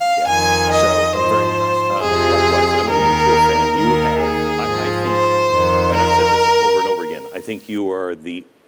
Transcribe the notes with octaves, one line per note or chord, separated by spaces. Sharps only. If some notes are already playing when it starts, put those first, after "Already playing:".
Already playing: F5
F2 D#3 G#5
D#5
G#2 F3 C5
F2 C3 F3 G#4
D#2 D#3 A#4
D#2 D#3 A#4
G#4
G#2 F3
C5
F2 D#3
A#4